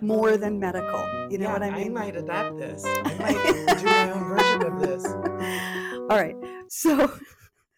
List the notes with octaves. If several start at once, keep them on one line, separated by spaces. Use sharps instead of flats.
G3
G3
E2
F#1
G3 D#5
F#1
B2
G3
F#1
G3
F#3
G2
D#3
D#3 D#5
D#3
G2
G2 C5
G2
G2
G2 B4
D#3
F#3
F#4 A4
F#3
F#4
F#3 B4
F#4
F#3
F#3
G2
F#4
F#3
F#4
F#4
B3
G3
B3
F#4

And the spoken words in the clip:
More than medical. You know yeah, what I mean? I might adapt this i might do my own version of this All right. So